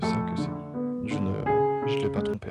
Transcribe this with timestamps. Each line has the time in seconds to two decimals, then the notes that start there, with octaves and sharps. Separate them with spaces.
0.02 F2 A3 A4
0.38 D3
0.74 B3
1.11 D3
1.45 C#3 G#4
1.82 C#3
2.17 G#3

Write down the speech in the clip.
ça, que ça. Je ne je l'ai pas trompé